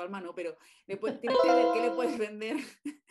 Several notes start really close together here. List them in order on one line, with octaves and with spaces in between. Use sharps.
C5 B4 E5 E4 F5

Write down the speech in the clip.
alma, no, pero tienes que ver qué le puedes vender